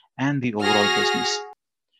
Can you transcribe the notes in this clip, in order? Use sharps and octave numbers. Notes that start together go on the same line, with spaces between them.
F#4 G#4 F6 A#6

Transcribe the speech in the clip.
and the overall business.